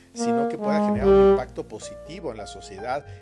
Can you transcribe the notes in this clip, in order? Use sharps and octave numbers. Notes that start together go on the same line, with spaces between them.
A#3
G#3
G3